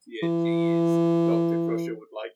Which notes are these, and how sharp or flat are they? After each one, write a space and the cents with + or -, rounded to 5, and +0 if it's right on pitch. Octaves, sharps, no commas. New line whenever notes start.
E3 +35